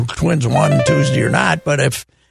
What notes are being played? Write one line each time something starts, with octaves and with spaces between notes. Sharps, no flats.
D#5
D5
E5
D5
C5